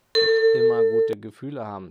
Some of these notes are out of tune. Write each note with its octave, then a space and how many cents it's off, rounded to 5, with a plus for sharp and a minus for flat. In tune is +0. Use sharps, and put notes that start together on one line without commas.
A4 +30